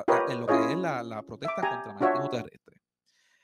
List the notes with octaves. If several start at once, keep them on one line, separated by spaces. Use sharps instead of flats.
F4 G4 A#4 B4 C#5 D#5
C#4 E4 F4 G#4 C#5 D#5
E5 D6
G4 G#5 A#5
D4 F4 F#4 C#5 E5